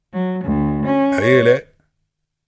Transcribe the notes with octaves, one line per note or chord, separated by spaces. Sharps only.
F#3
D2
C#4
C#5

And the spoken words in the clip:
عيلة